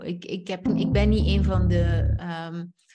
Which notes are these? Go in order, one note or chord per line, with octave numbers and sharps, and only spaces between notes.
E3 A3 C4
C2 C3
D2 D3 A#3
D1 C#2 G#2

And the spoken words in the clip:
Ik, ik, heb, ik ben niet een van de um,